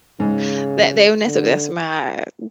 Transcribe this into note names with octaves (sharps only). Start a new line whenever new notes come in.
G#2 C#3
D3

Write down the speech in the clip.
det, det, er jo nettopp det som er